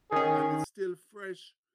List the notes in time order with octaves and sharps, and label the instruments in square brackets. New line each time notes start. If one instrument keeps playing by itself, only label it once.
[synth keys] D#3 C#4 [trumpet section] G#4